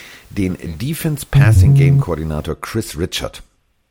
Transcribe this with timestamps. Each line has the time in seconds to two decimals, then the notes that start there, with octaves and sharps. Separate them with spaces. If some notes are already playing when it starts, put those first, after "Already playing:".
1.34 C#3
1.45 A2
1.55 F#2
1.65 C#3